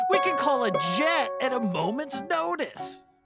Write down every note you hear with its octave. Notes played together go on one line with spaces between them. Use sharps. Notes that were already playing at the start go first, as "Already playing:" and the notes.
Already playing: F#5
C#5
C#5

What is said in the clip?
We can call a jet at a moment's notice.